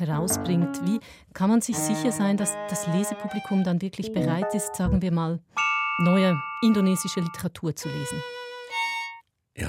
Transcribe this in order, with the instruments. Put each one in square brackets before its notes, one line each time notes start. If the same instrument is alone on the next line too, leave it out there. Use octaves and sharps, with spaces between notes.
[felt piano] D2
G1
C#3
C#4
[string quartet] D#3
G#3
G5
[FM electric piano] A3
C#3 B3 D#4
G#4 D#5 F#5 A5
C#2 A2 B4
[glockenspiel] A5 D6 F6 C#7 E7 F7
[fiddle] B4
A#5 C#6